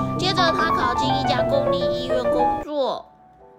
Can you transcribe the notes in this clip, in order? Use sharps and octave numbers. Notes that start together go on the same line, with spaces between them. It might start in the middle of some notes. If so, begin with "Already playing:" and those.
Already playing: G2 C3 D6
D#3
C4 C#6
D6
A3 D6
C#6
E2 C6
A5
C3
G5
A#2 F#5
E5
A#2
D5
F3 C#5
D5
F3
A#3 D#5
D5
D#4
G#5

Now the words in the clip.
接着，他考进一家公立医院工作。